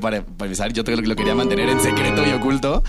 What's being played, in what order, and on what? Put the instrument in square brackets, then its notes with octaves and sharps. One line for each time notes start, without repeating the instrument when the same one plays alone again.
[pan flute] D#4
[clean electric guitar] F2 B5 [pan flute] G4
[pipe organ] G#2 G#3 F#5 [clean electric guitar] D3 D#4
[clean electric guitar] G#5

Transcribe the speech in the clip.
para, para empezar yo creo que lo quería mantener en secreto y oculto.